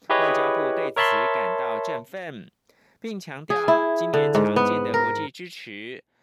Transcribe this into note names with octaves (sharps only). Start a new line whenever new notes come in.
E4 G4 G#4 B4 C#5 D#5
A#4 C#5 E5 A5 B5 C6
G#4
E4
D3
G#2
B3
A#4